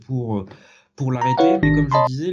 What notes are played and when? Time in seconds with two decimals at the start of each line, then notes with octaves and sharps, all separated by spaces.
1.21 A#5
1.38 E4 B4 C#5 F5 F#5
1.63 G#1 D#3 D4 A#6
1.92 C#5 D#5 A5 B5 C6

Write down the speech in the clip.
pour euh, pour l'arrêter, mais comme je disais,